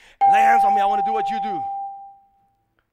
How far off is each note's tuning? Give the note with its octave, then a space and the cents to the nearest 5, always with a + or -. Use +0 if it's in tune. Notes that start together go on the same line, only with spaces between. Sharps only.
G5 +20